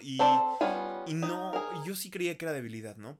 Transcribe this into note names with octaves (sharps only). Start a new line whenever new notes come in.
C4 A4 C5 D5
G3 B3 C#4 F4 G#5
D#4
G#4 A#4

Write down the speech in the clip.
Y, y no, yo sí creía que era debilidad, ¿no?